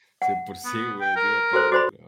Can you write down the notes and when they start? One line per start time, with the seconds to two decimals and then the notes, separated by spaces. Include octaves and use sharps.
0.22 F#5
0.65 B3
1.01 G5
1.16 A#4
1.53 F#4 A4 C5
1.72 F#4 C5 D5 B5